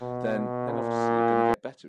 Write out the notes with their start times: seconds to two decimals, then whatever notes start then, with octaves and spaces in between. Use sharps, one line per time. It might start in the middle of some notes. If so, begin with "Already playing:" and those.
Already playing: B2
0.69 A#2